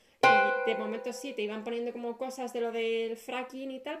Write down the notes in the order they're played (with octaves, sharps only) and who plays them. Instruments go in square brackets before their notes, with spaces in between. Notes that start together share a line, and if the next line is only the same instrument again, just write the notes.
[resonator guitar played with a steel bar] B4 C5 G5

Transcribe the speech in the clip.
Y de momento sí, te iban poniendo como cosas de lo del fracking y tal,